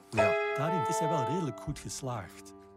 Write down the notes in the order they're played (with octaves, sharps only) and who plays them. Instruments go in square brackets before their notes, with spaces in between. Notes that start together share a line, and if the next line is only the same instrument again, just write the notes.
[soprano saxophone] G#4 [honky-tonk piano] E5 D#7
[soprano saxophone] A4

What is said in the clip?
Ja. Daarin is hij wel redelijk goed geslaagd.